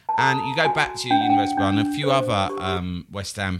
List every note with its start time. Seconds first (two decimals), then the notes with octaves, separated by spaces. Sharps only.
0.09 A5
0.18 A4 A#5
0.65 F#4 G#5
1.11 D4 G5
1.21 F#5
1.30 G5
1.57 D4
2.04 C5
2.49 G4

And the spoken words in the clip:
And you go back to your university bar, and a few other um, West Ham